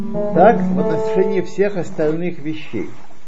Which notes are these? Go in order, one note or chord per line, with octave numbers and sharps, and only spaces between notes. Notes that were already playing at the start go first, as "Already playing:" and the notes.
Already playing: G3 A3
F3 G#3
F#3
F3 A3
F#3
G3 A3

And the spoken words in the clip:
Так в отношении всех остальных вещей.